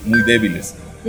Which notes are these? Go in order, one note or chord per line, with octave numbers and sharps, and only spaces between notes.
G6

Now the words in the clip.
muy débiles.